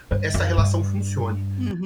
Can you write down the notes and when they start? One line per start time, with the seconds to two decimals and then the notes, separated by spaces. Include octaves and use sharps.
0.11 G2
0.34 F#2
0.57 G2